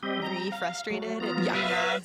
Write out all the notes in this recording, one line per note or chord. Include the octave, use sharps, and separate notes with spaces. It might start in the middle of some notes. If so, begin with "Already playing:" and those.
G3 C4 G4 D#5
A#5
F5
F#3 A3
B3 F4 A#5
B4 E5 F5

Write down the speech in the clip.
re frustrated and Yeah. re mad.